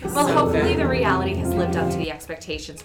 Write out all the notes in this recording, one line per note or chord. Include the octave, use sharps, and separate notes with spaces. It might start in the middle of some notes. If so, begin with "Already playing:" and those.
F3 G4
C3
A4
E2
A#4
E2
E3 G4
C3
F2
F2
F4
F3 G4
D3 F4